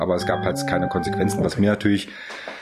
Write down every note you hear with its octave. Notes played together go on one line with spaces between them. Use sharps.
G#2 F#3 G5 G#6
C#3 C#4 G5
G#2 G3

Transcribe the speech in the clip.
aber es gab halt keine Konsequenzen, okay. was mir natürlich